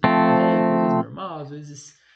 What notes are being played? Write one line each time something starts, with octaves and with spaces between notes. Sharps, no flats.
F3 A3 C4